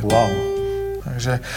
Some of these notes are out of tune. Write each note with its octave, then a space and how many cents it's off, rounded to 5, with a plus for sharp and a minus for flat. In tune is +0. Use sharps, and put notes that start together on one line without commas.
G4 +10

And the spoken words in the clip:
Wow. Takže